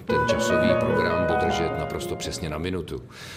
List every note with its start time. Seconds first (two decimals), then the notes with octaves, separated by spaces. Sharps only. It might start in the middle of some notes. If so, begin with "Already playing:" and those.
0.08 A#2 B4
0.29 C#5
0.36 A#2
0.50 D#5
0.63 A#2
0.70 C#5
0.90 G#3 B4
1.10 D#5
1.17 G#3
1.30 F#5
1.43 G#3
1.50 F5
1.70 C#4
1.98 F3
2.24 C#4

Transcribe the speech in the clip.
ten časový program dodržet naprosto přesně na minutu.